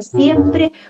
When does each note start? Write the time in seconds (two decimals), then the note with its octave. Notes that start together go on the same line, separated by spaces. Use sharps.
0.14 B2
0.35 F#2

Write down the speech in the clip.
Siempre